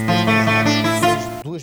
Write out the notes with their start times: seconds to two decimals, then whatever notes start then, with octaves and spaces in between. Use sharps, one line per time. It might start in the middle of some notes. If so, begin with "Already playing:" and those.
Already playing: A2
0.08 F3
0.27 A3
0.47 A3
0.65 D4
0.84 E4
1.02 F4